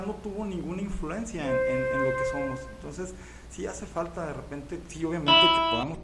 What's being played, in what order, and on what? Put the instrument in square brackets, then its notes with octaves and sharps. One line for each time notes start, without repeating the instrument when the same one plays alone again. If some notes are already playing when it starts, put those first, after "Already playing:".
[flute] C5
[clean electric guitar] E4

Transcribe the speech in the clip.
no tuvo ninguna influencia en, en, en, lo que somos. Entonces, sí hace falta de repente, sí obviamente que podamos